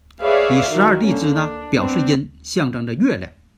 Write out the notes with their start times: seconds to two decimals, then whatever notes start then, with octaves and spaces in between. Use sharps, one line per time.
0.22 G#4 B4 C#5 D5 E5 F5
0.68 D#3 F#4 A#4
1.04 D3 A#3 C#4
1.32 D4
1.73 B3 C4 D4